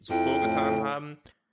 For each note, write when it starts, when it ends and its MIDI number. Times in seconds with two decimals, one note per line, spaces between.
0.10 0.77 41
0.10 0.41 64
0.10 0.80 79
0.42 0.88 45